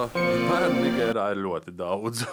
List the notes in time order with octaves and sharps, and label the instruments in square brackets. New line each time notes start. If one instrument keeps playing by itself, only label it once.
[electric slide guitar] F3 [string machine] A#3 D5 [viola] C4 [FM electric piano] C5 C#7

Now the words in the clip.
bet bērnu Nigērā ir ļoti daudz.